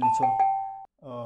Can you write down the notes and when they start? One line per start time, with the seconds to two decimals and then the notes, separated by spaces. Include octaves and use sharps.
0.02 A5
0.23 G5
0.40 G5